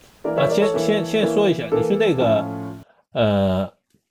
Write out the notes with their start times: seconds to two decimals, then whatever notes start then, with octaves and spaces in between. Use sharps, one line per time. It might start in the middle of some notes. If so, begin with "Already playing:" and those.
0.24 E3 A#3 E4 A#4 D5
0.37 C#5 E5
0.49 A#4 D5
0.62 A4 C#5
0.74 E3 A#3 E4
1.23 E3 A#3 E4
1.71 E3 A#3 E4 A4
2.20 A2 F3 C#4 F4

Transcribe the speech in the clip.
啊，先先先说一下，你是那个，呃